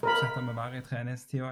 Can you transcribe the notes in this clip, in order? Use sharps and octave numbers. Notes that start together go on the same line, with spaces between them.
A#4 B5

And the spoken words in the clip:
fortsette med å være i treenighetstida